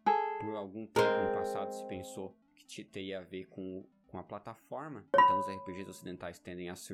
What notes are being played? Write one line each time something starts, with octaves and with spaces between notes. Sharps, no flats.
G#4 A4
G#3 C4 A#4
C#5 B5